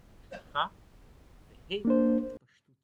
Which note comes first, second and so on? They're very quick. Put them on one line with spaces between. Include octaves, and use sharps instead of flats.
A#3 D4 C5